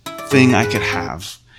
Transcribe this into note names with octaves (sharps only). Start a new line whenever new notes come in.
E4
D5
G#2
A#5
B4
C5
C4